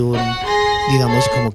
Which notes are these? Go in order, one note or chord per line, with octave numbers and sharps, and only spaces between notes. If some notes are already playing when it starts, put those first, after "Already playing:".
F#4 F#5
G#4 C6 A#6 C7
A4 C#5 C7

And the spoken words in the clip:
un, digamos, como